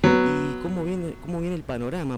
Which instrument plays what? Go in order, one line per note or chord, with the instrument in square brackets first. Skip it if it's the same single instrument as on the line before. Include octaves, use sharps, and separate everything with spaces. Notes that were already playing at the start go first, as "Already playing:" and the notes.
[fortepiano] F#3 B3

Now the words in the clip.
y cómo viene, cómo viene el panorama?